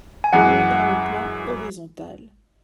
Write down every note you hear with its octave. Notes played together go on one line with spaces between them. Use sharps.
G#5
F#2 E3 G#3 F#5